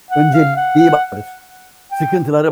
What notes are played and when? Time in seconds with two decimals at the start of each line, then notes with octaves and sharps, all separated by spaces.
0.11 F#5
0.34 F5
0.56 F#5
0.78 F#5
1.92 G5